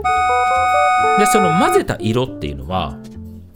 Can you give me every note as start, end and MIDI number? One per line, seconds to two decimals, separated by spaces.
0.05 1.77 78
0.05 1.77 87